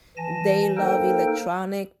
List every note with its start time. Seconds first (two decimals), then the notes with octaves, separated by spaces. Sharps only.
0.17 E3 G#5 A5 A#6
0.77 A#3 D#4 A4 A#4 C5 G5